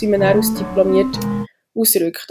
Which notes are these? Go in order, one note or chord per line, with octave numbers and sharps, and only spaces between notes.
D#2 C#3 F3 F#3 F#4 B4
A3
F#3 D4 C#5
C4
B2 D#3 G#3 A#4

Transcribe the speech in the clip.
wie man dann aus diplomiert ausrückt.